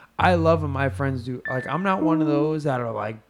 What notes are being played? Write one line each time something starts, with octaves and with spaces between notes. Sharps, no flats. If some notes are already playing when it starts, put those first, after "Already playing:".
F#2
A6
D#4